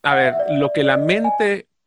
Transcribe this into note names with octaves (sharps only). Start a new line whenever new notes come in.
F#5
E5
D5
D5
D#5
G#5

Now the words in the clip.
a ver, lo que la mente